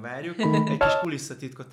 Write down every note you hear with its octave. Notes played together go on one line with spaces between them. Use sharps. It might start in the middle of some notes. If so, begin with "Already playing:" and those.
D#3 A3 B5
C#5 D#5 A5 E6 F6